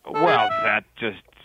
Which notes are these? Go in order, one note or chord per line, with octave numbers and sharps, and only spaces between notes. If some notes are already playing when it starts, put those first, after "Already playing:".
A4
G#4
F#5
E5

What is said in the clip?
Well, that just